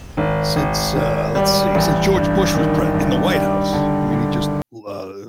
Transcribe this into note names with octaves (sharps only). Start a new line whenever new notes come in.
G#1
G#1
G#1
G3
A1
G2
D#3
G2
G3
D3
D3